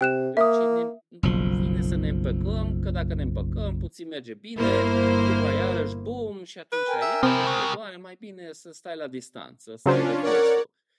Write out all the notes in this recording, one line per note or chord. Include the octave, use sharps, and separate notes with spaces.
C3 G5 F#6 E7
A#3 E5 D#6
F#1 B1 F3
G1 A#3 E4 C5
B4
A#4 G5 G#5
E5
C3 F3 C4 E4
C#3 G#3
C#3 F#3 C#4 D4 F4 C5
A#4 C#5 D5 F#5